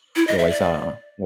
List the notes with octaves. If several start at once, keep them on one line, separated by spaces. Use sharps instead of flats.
E4
D#5
E5
D5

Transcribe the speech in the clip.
lo vais a, lo